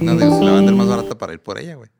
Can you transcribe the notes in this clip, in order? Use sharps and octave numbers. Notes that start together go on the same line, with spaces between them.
E3
E3
D4
G4
G3